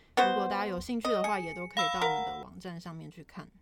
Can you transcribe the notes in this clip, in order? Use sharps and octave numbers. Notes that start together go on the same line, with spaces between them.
B3 F#4 C5
D#5
G#4 C#7
F5 B5 E6
A#4 F#5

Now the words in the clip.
如果大家有兴趣的话，也都可以到我们的网站上面去看。